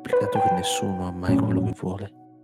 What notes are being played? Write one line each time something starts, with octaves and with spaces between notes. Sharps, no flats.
B4
G5
A2 F#3 C#4